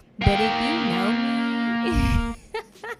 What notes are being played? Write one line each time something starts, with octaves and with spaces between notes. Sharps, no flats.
A#3 G5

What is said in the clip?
but if you know me,